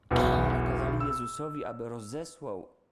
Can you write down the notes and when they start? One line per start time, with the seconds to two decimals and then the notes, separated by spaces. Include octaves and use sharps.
0.11 E1 B1 E2
1.00 E6